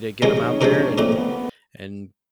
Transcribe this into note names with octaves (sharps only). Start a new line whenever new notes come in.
C3 F3 G#3 C4 C#4
D#4
C#4
C3 F3 G#3 C4 D4
C#4
A#2 F3 A3 C4
B3